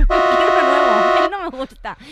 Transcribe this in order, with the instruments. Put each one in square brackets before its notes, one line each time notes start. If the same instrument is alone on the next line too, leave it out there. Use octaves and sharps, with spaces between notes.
[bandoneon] F4 F#4 D#5 E5